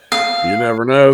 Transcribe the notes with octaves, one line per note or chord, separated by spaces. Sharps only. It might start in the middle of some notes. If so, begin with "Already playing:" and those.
F5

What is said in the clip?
you never know.